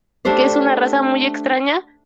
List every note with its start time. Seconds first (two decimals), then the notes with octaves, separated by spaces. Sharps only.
0.25 A3 D4 G4 A4 C5 D5